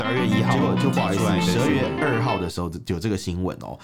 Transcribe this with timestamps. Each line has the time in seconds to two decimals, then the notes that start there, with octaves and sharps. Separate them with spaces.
0.04 C4
0.17 B1 D4
0.32 C4
0.37 B2
0.47 C4
0.57 B1 B3
0.61 C4
0.77 F3 B4
0.97 G2 E5
1.17 F3 E5
1.38 D2 A4
1.58 C3 D4
1.67 C4
1.78 G3 E4
1.98 D3 F4
2.06 A4
2.13 G4
2.19 G3
2.28 A4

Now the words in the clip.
十二月一号，结果就不好意思，十二月二号的时候有这个新闻哦。